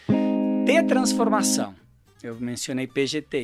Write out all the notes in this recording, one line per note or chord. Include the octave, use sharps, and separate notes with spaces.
G#3 C4 D#4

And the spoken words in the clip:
Tem a transformação. Eu mencionei PGT.